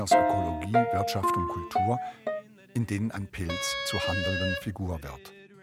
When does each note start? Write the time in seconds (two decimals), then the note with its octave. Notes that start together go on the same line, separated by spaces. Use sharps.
0.11 D#4 C5 E5 F5
0.74 A#4 F5
1.23 F4
1.75 F#5
2.27 D#5
3.50 C#5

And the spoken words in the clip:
aus Ökologie, Wirtschaft und Kultur, in denen ein Pilz zur handelnden Figur wird.